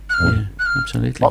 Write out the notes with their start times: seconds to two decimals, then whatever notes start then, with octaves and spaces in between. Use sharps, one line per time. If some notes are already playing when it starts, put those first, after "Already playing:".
0.10 F#6
0.14 F6
0.59 F#6
0.66 F6